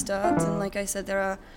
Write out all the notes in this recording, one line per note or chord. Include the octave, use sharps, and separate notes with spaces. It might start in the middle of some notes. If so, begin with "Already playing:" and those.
F4
D4
E3